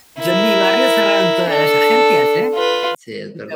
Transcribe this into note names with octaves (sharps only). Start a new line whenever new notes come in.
E4 A#4
D4 A4
F4 B4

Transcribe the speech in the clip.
Yo en mi barrio cerraron todas las agencias, ¿eh? Sí, es verdad.